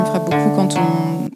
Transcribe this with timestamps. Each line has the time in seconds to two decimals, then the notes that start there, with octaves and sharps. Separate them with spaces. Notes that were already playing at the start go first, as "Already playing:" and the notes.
Already playing: D3 A3
0.31 D3
0.76 F#3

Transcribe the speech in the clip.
me frappe beaucoup quand on,